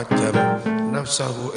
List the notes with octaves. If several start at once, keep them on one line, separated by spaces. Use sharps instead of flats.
C3 G#3 C4 D#4
A#2 F#3 G#3 A#4 D5 G5
A3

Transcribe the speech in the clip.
adam nafsahu